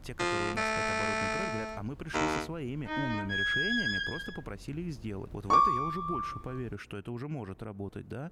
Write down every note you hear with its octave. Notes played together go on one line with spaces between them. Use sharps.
F3
A3
D#2
D#4
G#6
C#6 D6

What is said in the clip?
Те, которые у нас это оборудование производят, говорят, а мы пришли со своими умными решениями, просто попросили их сделать. Вот в это я уже больше поверю, что это уже может работать, да.